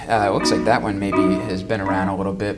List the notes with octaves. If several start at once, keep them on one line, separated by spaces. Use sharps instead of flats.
F4
F3 A#3 C#4 D#4 F#4
F#3 C#4 D#4 F#4
F#3 C#4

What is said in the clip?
Uh, it looks like that one maybe has been around a little bit.